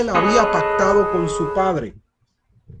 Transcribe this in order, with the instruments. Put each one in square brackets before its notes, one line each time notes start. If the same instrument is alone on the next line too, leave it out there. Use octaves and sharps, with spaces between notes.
[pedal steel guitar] G#4 A4 B4 C#5 D#5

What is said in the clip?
Él había pactado con su Padre.